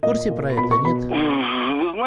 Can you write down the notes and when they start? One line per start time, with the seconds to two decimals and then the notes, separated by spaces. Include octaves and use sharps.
0.03 A#2 D#5
0.30 A#2
0.57 B2 B5
0.71 C#6
0.85 B2 B5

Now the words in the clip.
курсе про это, нет? Вы